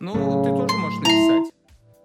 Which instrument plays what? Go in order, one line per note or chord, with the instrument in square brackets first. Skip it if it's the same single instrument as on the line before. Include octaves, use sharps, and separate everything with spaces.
[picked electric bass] A2 F#3 A3 [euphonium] C#3
[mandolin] C6
[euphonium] E4 [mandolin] A#5 C6